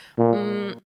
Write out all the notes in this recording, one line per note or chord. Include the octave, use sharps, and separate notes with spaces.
A#2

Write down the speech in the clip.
Mm,